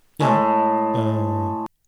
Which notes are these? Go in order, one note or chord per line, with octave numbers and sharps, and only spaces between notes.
A2 G#3 A4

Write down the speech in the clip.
Ja. Äh,